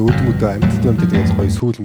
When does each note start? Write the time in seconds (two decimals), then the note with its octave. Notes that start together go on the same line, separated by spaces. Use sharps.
0.08 G1 F2 B2
0.62 D#2 A2 F#3 G3
0.98 G2 F3
1.13 E2 G2 A#2 A3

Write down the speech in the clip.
өдөм өдөө амтд амтд ингээд гоё сүүл